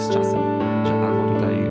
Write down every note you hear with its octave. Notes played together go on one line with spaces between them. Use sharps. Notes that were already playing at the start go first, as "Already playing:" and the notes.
Already playing: A2 D4 A4
G3
D4
A2
A4
G3
D4